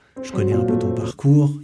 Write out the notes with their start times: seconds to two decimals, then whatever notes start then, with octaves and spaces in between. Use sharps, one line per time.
0.16 C4
0.33 F#3
0.51 A#2
0.69 A3
0.86 C4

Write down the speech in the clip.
je connais un peu ton parcours.